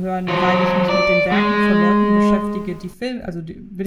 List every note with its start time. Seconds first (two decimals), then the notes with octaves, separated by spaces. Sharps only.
0.28 F#3 F4
0.89 D5
1.31 G#3